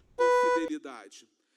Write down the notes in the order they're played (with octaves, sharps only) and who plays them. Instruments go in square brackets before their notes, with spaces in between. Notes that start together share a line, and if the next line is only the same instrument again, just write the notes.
[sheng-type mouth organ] B4